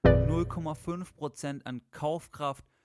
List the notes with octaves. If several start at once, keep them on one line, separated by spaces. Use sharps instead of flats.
G#1 F2 A#2 G#4 B4 D5